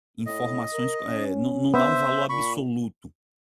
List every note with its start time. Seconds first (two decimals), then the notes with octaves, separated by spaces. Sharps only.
0.26 A2 D#5
0.73 A#4
1.06 C#4
1.74 B3 C5 E5
2.29 A#2 B5 C#6